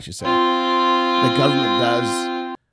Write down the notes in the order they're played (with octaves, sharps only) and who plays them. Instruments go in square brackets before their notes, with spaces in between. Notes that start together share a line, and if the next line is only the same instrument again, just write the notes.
[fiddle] C4 F4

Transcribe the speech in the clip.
should say. That government does